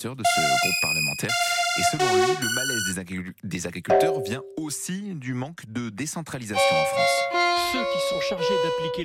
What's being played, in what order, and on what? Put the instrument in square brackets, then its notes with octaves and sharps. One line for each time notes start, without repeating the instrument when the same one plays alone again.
[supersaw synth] F5
D#7
F5
F#4
F#6
[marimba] G4 C5 C#5 D#5 E5 F#5
[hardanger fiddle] C#5 G5
C#5 F5
F4 F5
C#5
B4